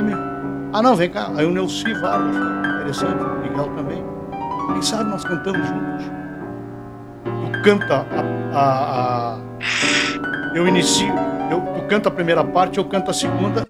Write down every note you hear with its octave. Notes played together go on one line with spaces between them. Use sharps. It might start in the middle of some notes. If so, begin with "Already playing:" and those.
Already playing: C#2 C#3 G3 F#6
E6
C#2 C#3 G3
G1 G2 D3
G6
F#6
E6
G1 G2 D3 D6
F#6
E6
G6
F#6
F#1 E2 D3 G3 C#4 E6
D6
C#6
B5
F#1 E2 D3 G3 C#4
G5
A#5
B5
C#6
F#2 D3 F#3 D6
E6
F#6
F#2 D3 F#3 G6
A#1 A#2 G3
A#1 A#2 G3
G6
G6
A#2 G3 B3 E4
A#2 G3 B3 E4
D2 C#3 G3 A#3 D4 E6
F#6
E6
F#6
G6
F#6
D2 C#3 G3 A#3 D4 A#5
F#5
E5
F#5
G5
D2 C#3 G3 F#5
C#5
D5
C#5
D5
D2 C#3 G3 D5
F#5
A#1 A#2 F#3 C#4